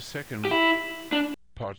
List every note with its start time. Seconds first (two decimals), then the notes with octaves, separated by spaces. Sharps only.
0.45 G4
0.51 E4
1.12 D4